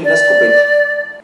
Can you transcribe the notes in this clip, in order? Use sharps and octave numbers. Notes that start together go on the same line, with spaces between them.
D5